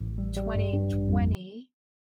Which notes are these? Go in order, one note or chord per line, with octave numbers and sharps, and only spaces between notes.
A1
G3
G3
G2
G2
A1
F2